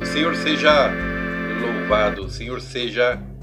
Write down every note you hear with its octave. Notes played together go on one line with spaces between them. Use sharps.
F3 A3 C4 D5